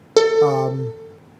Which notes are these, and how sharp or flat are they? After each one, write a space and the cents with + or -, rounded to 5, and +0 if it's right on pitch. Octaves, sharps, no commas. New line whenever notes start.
A4 +25